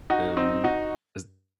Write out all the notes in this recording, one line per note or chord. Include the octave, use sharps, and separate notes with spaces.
D#4 F#4
C4 D#4
D#4 F#4